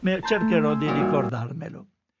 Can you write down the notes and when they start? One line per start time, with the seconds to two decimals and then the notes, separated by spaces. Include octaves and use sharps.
0.23 A5 A#5 C6 G6
0.41 A3
0.68 G#5 C6 E6
0.85 F2 A#2 E3 F#3 D#4
1.00 A#2 G3 F#4 E5 F5 G#5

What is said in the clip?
cercherò di ricordarmelo.